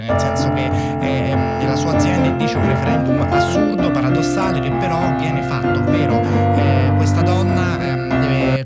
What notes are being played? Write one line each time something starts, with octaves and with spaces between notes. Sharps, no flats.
F1 D5
D3
F1
F2
F1
D3
F1 D4
C4
F3
A#3
F1
G3
F2 A#3
D4
F1
F4
F3
D4
C2 D4
F3
C2
A#2
C2
F3
G1 F4
D4
F3
A#3
G1
A#3
G2
G1
F3
C2
F3
C2
C3 C4